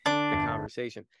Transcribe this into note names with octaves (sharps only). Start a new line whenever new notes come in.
D3 D4
G1